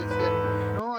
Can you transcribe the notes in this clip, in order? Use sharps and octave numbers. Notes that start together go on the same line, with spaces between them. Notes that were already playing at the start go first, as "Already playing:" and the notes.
Already playing: E2 G#2 E3 B4
B4
E3 A4
G#2